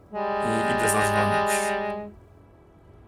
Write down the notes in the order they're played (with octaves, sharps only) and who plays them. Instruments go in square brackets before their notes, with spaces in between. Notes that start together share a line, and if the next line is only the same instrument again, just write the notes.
[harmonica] G3 G#3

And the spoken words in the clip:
i idę zadzwonić